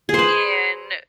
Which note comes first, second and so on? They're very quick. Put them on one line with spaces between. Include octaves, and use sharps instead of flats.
G#4 C5 B4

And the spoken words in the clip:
in